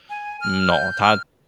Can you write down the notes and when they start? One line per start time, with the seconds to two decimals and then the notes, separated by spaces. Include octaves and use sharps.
0.10 G#5
0.41 F6
0.71 G6
1.01 F6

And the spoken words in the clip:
，no，他